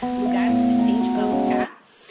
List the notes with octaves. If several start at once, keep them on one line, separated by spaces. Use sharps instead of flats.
B3
F5
A2
A#5
F#4
G#3
C#3
B2